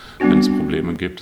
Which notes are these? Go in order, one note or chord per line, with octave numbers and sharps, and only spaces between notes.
G3 B3 C4 D4 F#4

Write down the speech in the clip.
wenn es Probleme gibt.